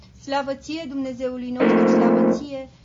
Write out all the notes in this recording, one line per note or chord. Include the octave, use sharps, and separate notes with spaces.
F3 A3 A#3 C4 D#4